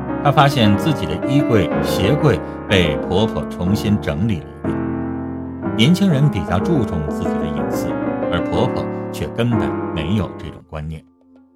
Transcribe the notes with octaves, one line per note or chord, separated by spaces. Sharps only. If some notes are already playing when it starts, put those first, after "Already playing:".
Already playing: C#2 B2 F#3
C#4 D#4
E4
D#4
D4
C#4 D#4
G#2 D#3 G3
D4 E4
D4 E4
C4 D4
D#2 D3 F3 G#3 B3 C#4
A#3 C4
C4 D4
C#4 D#4
C#2 C#3 F3 G#3 C#4 D#4
A#3 C4
G#3 A#3
A3
D#2 D3 F3
F2 C3 E3 A3
G#2 E3 G3
A3
G#3
G#3
A3
D#2 D#3 G3 G#3 A#3
A3
A3
A3 B3
A3 B3
A3 B3
C2 A#2 G3 B3 C#4
C4 D4
C#4 D#4
D4
B3 C#4
C4 D4
C4 D4
A2 F#3
G2 E3 G#3 D#4 F4